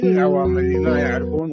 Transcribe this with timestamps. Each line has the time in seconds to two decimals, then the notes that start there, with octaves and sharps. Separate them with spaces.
0.03 F#3 F#4
0.45 E2 F#4
0.74 A#4
0.86 B3 B4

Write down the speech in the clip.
للعوام اللي ما يعرفون